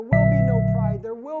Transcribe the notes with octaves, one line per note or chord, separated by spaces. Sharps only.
A#1 A#2 D3 F#3 E5 B6